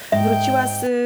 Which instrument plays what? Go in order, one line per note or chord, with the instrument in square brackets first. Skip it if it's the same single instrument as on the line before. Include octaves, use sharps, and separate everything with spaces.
[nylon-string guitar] G#2 [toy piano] E5 [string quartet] G5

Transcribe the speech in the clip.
wróciła z